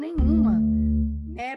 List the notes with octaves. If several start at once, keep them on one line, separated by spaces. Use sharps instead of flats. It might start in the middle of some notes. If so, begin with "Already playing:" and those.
D2